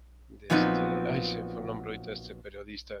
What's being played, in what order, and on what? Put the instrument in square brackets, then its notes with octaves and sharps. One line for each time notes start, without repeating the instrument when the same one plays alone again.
[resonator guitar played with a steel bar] A#2 F3 F#3 B3 C4 D#4